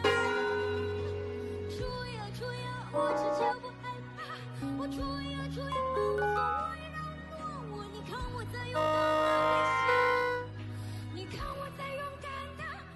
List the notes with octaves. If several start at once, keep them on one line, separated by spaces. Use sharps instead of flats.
B3 G#4 A#4
D4 D#4 C#6
G#4 B4 F5 A5
D5
A#4 D5 E5 G#5
C#4
C5 C6
G#4
G#5 F#6
D#6 E6
D#4
C4 A#4 C6
B4